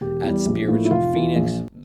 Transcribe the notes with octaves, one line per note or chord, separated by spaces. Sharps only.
E1 G4
E2 E3 G3
A#1
A2 F3 A#3
E4
F1 F4
E2 E3
A#1